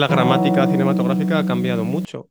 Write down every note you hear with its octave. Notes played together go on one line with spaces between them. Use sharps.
E3 F#3 D#4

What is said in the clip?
la gramática cinematográfica ha cambiado mucho,